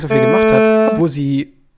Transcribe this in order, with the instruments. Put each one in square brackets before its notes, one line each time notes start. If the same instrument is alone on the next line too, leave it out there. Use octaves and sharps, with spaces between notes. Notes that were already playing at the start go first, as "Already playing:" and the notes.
[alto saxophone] A3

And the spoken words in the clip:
so viel gemacht hat, obwohl sie